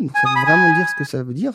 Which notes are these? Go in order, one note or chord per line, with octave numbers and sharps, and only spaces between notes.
G#5
D#6
B5
G#5